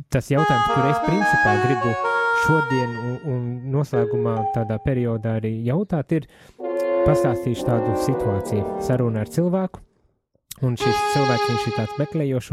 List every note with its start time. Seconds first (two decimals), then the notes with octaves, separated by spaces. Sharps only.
0.37 G#4
0.69 A#3
1.03 D#4
1.21 G#5
1.46 F#4
1.81 C#5
2.04 A#4
2.70 A#5
3.94 G#4
4.37 G5
6.60 C4 F4 A4 C#5
7.56 F#3 A3 C4 D4 D#4 F#4
8.09 C3 E3 A#3 F#4 B4
8.43 C3 D#3 G3 A3 A#3
10.80 G#4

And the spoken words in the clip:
tas jautājums, kur es principā gribu šodien un, un noslēgumā tādā periodā arī jautāt, ir pastāstīšu tādu situāciju, sarunu ar cilvēku, Un šis cilvēks ir tāds meklējošs,